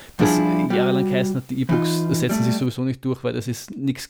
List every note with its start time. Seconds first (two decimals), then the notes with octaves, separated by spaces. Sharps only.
0.19 F3 G3 D4 E4 F4 G#4
0.70 G3 F#4
1.69 E3 D#4 F4
2.29 G3 A3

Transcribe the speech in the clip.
das jahrelang geheißen hat, die E-Books setzen sich sowieso nicht durch, weil das ist nichts